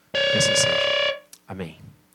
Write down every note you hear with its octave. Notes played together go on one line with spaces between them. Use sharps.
C#5 D5